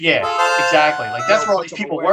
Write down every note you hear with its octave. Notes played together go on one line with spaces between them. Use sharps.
F4 G#4 A4
C5 F5 A5
F#5
E5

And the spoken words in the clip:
Yeah, like, exactly like that's where all these people away.